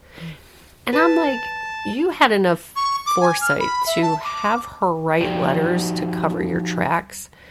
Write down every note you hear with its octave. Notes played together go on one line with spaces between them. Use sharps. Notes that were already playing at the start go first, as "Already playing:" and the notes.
B4 A5
C#6
D6
G#5
F6
B5
E5
A5
D6
F3 D#4 F#4 G4 C5 D5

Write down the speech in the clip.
And I'm like, you had enough foresight to have her write letters to cover your tracks,